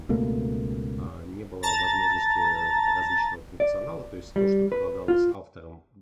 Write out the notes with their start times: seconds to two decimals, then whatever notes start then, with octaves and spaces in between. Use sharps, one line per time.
0.09 C#2 B2 A3 A#3
1.63 A5 A#5 A6
3.60 D5
4.36 G3
4.72 B4
5.08 F4